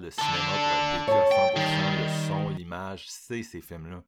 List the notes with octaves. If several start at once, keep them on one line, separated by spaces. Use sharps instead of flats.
D4 A4
C#5 A5
G5
D#3 G3